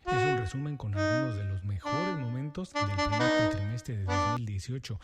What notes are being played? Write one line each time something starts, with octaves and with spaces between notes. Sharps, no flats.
F#4
D#4
D4
D4
D4
D4
B3 D#4
B3 D4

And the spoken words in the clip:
Es un resumen con algunos de los mejores momentos del primer cuatrimestre de 2018.